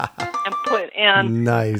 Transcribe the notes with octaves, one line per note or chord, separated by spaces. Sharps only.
F4
D6
D6
D5